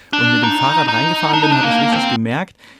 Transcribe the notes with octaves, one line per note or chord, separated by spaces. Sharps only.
D4
D#4
D#4
D4
D#4
D4
A#3
C4